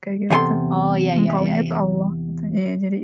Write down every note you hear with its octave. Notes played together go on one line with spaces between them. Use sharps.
E2 C3 G#4 A4 C6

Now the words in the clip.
kayak gitu. Oh iya iya Engkau iya. itu iya. Allah. Gitu. Iya, jadi